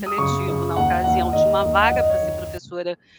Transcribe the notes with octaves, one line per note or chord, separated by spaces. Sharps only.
D#6
F#2 C#3 C#6
F#2 C#3
D#2 D#3 F#5
D#2 D#3 F#5
F#5
D#2 D#3 D#5
D#2 D#3 D#5
F#5
F#2 D#3 D#5
D#5
C#5
F#2 D#3